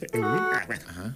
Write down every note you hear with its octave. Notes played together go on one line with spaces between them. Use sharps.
A4
F#4